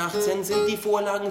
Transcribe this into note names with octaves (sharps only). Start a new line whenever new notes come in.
G#3
C#4 G#4